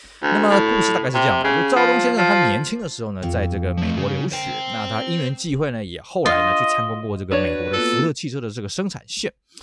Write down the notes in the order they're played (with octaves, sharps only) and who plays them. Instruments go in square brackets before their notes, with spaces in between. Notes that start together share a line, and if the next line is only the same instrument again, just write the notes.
[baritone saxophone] D2
A2
C3
C#3
F3
F3
[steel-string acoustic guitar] F2
[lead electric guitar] F3 A3
C#3
[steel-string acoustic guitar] A#4 [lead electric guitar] C5 G5
[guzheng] F4 [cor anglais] D#5
[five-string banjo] D4 C#5 [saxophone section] F#4 B4
[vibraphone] A#3 B3 F4 [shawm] A4